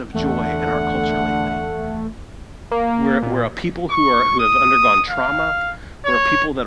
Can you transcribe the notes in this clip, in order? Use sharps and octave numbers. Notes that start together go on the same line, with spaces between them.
E2 D3 A3 F#5
A#3
A#2
C#6
D#6
F5
C#5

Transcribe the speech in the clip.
of joy in our culture lately. We're, we're a people who, are, who have undergone trauma. We're a people that